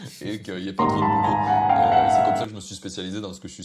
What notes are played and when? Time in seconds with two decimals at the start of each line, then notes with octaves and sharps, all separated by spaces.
0.79 G#2 D#3 G3 A#5 C6
1.02 A5 B5
1.24 G#5 A#5
1.47 F#5 G#5
1.69 F5 G5
1.92 E5 F#5
2.15 E5